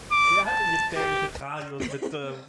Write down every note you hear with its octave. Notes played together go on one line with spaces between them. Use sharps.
D6
A5
G4